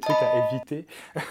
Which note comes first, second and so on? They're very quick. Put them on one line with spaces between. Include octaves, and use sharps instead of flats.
A5 D#5 B5